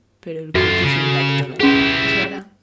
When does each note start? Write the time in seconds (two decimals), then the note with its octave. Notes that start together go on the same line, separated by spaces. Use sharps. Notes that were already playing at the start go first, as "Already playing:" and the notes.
0.55 F#2 F4 F#4 A4
0.84 C#3
1.60 C#4 E4 G4 G#4